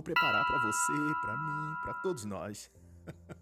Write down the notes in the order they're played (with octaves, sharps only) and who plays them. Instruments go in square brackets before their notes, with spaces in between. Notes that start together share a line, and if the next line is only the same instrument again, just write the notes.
[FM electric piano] B5 E6 F6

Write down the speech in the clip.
preparar para você, para mim, para todos nós.